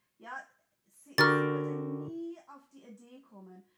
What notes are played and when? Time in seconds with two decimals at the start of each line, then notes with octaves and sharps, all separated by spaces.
1.18 D3 F#4 G4 A#4 F6 A6